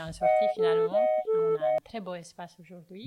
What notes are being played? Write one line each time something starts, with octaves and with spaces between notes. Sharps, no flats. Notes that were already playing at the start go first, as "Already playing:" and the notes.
D#5 F#5
A4
D#5 F#5
A4
D#5 F#5